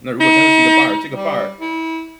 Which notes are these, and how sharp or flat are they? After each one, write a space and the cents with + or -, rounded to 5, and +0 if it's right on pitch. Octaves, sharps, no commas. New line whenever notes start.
D#4 +45
G3 -5
E4 -25